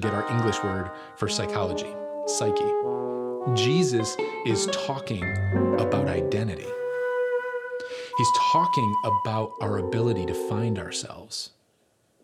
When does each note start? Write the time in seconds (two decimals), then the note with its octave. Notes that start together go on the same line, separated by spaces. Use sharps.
0.03 C4 D#4 A#4 F#5
1.27 G#3
1.70 D4
2.26 G#4
2.83 B2
3.41 F#4
4.00 C5
4.19 A4
4.51 G3
4.68 C#5
5.22 G1 A6 C7
5.52 F#3 G#3 A#3 C4
5.73 B3 C4 D#4 B4 C#5 F5
5.94 C#3
6.11 G4 C5
6.62 B4
8.13 B5
9.59 C4 F#4 A4 A#4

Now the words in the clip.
get our English word for psychology, psyche. Jesus is talking about identity. He's talking about our ability to find ourselves,